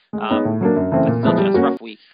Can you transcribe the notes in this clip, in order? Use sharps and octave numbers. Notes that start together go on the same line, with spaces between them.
G#3
B3 D#4 G#4 C#5
A2
F#3 A#3 D4
F#2
C#3 E3 A3 C4
A#2
F3 G#3 B3 E4
G3
A#3 C#4 F#4 A#4